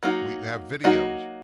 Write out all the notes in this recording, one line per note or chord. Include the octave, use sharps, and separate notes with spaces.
F#3 A#3 D#4 F#4
F#3 A#3 D#4 F#4